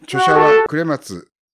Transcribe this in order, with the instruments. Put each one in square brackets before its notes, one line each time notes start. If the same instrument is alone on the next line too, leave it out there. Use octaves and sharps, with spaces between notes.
[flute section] F#4
G4
A4